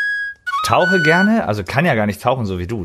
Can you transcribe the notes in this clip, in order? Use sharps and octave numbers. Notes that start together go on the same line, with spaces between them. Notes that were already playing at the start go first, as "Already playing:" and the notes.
Already playing: G#6
F#6
C#6
D#6
E6
F#6